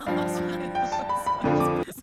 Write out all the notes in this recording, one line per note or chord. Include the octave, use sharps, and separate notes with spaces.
G2 F3 F5
G5
A5
B5
B5
F2 D3 F3
D6